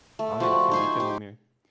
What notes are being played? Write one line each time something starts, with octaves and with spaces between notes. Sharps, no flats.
A3
F3 G3 F#4 C6 C#6
D#4 C5 G#5
G4